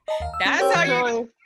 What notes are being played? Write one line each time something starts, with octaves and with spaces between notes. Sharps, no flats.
D#5 A5 A#5
D#2 F5
E6
C#4
G4 A#4 C5 C#5 G5 E6
E3 G#6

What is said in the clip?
that's how you're